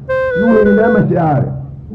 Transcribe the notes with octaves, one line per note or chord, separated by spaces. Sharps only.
C5
B4
C5
B4
B4